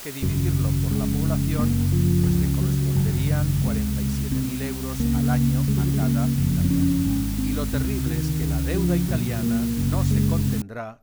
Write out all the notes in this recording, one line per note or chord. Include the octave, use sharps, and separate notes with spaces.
G#1 F#2 C#3 F#3
F1 D#2 C#3 G#3
F#1 F#2 C#3 A#3
F3
C#2 C#3
F#3
G#1 F#2 C#3 F#3
C#2 C3 G#3
C2 C3 C4
C#2 C#3 A#3
C#2 C#3 G#3
F#3
F3
G#3
A#3
F#1 F2 C#3
C4
C#4
G#1 G#2
C4
C#2 C3
D#3
C#2 C#3
F3
C2 A#2 F#3
A#3
F#1 F#2 C#3
G#3
C3